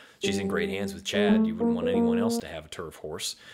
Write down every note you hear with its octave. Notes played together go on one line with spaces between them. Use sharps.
G3
G#3
A3
A#3
B3
A#3